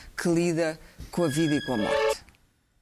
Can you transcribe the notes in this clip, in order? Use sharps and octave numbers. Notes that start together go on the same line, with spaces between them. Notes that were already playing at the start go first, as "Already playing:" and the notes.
G#6
A4 C#5 D5 A5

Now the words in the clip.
que lida com a vida e com a morte.